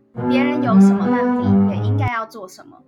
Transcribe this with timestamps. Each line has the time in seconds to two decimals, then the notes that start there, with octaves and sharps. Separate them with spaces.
0.16 B2
0.69 G3
1.03 B3
1.42 G2
1.73 G#2